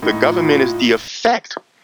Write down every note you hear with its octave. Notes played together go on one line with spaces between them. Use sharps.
A2 D#4
F4